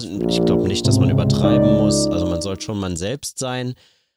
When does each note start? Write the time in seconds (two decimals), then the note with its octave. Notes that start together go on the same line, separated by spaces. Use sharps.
0.17 A#1
0.85 C#2 G#2 C3
1.44 D#4 D5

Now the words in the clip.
soll, ich glaube nicht, dass man übertreiben muss. Also man soll schon man selbst sein.